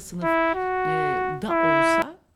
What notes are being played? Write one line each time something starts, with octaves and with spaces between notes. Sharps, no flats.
E4
F#4
E4